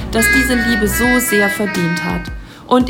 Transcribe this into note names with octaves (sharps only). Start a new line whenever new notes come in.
G#4
F#4
E4
E4
D#4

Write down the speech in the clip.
das diese Liebe so sehr verdient hat. Und